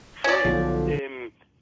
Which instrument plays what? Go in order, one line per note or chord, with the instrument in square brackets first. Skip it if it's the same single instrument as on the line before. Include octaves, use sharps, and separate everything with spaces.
[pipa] C#4 D5
[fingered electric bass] B1 F3 [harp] D3